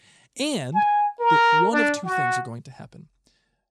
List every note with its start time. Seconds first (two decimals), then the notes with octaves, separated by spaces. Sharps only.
0.73 G#5
1.20 A#4
1.72 D4
2.05 F#4